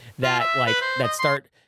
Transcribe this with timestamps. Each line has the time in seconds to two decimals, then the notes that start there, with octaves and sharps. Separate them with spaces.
0.23 F4
0.40 E5
0.67 B4
0.81 C5
1.03 D#5
1.19 C6